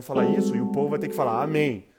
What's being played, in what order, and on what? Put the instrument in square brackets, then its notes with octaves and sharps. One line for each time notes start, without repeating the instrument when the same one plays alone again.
[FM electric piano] G3 G#3 C4 F#4 A4